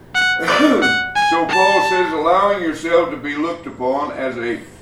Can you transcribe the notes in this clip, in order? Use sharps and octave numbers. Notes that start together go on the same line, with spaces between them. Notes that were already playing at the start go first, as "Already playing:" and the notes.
F#5
D5
F#5
G#5
A5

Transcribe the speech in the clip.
so Paul says, allowing yourself to be looked upon as a